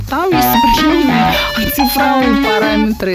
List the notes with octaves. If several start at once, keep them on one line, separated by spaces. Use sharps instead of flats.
B2
A#5
D#4
D4
E2
D5
G#5
C4
C#4
A4
D4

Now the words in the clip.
там есть определенные цифровые параметры